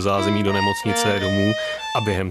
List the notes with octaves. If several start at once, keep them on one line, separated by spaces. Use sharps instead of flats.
E4
A#5
A#3 A6
D#5
A5